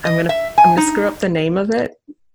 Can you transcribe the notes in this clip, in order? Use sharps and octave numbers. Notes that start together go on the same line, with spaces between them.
D#5
E5
G#5
D#4